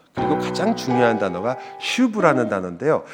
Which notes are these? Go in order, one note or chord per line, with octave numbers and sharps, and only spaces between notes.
B1 F#3 B3 G5
G4 A#4 B4 F#5 G#5
D#4